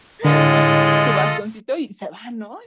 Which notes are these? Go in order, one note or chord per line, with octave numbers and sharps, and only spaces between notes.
A2 D3 G#3 F4 A4 D#5